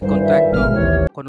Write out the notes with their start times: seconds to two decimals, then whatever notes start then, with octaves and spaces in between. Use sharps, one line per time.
0.02 D2 G2 A#2 D#3 E3 C5
0.23 E5
0.52 G#1 B2 G#3 F6
0.73 A1 D#2 C3 E3 C#5